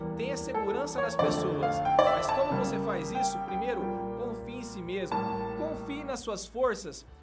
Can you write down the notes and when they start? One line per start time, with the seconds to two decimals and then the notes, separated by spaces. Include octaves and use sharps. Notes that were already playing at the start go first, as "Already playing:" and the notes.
Already playing: E2 E3 G3 A#3
0.54 A4
0.98 C#5
1.19 F2 D3 A3 D5
1.63 F5
1.85 G5
1.99 D5
2.07 E5
2.29 A5
2.50 C#3 G3 A#3
3.15 G5
3.48 G5
3.80 A#2 G3 A#3
5.12 A2 G3 A#3 A5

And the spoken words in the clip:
tenha segurança nas pessoas. Mas como você faz isso? Primeiro, confie em si mesmo, confie nas suas forças,